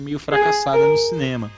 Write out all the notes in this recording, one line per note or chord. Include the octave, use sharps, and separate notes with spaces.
G#4
A#4